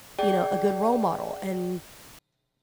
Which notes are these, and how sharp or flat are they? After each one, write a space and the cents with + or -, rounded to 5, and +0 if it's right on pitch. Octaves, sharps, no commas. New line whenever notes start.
G#4 +0 D5 +0 G5 -25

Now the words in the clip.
you know, a good role model and